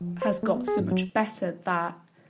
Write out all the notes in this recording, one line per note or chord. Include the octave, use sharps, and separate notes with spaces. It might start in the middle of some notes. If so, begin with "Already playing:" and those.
F3
C5
A3
B3
G#4
G#2
F#3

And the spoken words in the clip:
has got so much better that